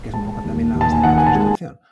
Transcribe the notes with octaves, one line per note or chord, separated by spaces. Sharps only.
G#3 A5
D#2
D#2
A5
G#5
D#3 F#5
G#5
A5
G#3